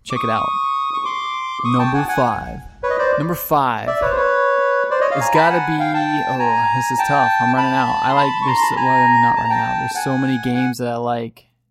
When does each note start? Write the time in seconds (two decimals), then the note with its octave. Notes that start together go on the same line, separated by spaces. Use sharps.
0.10 D6
0.15 C#6 D#6
0.94 C#6
1.05 C6 D6
1.64 C#6 D#6
1.79 G5 A5
1.94 F#5 G#5
2.08 F#5 G#5
2.83 B4 C#5
2.90 D#5
2.98 C5 D5
3.87 D5 E5
4.01 B4 C#5
4.11 C5
4.16 B4 C#5
4.91 C5 D5
5.01 C#5 D#5
5.11 D#5 F5
5.21 G#5 A#5
5.35 A5 B5
5.50 F#5 G#5
5.79 F5 G5
5.94 G5 A5
6.39 G#5 A#5
6.98 G5 A5
7.57 A5 B5
8.09 C6
8.17 A5 B5
8.42 C#6
8.46 A#5 C6
8.58 C6
8.61 A5 B5
8.76 G#5 A#5
9.36 A5
9.44 A#5
9.50 G5 A5
9.95 F#5 G#5
10.54 F#5 G#5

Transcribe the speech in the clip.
Check it out. Number five. Number five it's gotta be, oh, this is tough. I'm running out. I like, there's, well, I mean, not running out. There's so many games that I like.